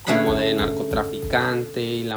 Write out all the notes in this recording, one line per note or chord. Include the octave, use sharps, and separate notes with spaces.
D3 A3 C#4 G#4 F#5 B5